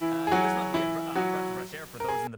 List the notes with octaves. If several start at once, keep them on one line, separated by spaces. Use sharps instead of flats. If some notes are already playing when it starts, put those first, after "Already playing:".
Already playing: E3 E4
G#4
F#3 F#4
E3 E4
F#3 F#4
A#4
G#4